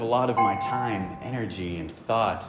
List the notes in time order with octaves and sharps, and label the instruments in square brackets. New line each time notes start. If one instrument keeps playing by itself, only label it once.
[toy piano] F#5 G5 C6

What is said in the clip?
a lot of my time, energy, and thought.